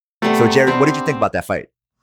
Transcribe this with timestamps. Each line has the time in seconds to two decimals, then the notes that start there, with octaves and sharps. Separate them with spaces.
0.22 C3 G3 A3 B3
0.67 G3 B3 C4 D4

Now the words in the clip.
So Jerry, what did you think about that fight?